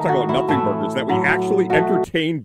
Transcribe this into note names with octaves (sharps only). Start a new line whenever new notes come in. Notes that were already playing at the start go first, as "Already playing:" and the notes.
Already playing: D#3 A3 D#4
F#4
E4
A2 E3 A3 E4
A2 F#3 B3
B2 A3 F#4